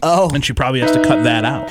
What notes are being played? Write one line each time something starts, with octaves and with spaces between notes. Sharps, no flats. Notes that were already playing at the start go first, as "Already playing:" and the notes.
D#4 B4 E5